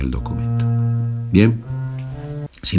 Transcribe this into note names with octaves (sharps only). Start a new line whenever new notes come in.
A#2
C3
D3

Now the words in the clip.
el documento. Bien, si